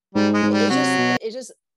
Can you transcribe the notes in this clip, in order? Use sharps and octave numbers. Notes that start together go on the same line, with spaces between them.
G#2 G3
G#3
G#2
G3
C3 F#3
B2